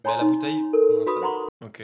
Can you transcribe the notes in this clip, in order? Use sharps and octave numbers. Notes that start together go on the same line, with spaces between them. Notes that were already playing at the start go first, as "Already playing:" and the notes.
C#5 G#5 A#5 C6
D#4
A4 A#4
F#4 B4 B5 D#6
C5 F#5 A#5 C6 C#6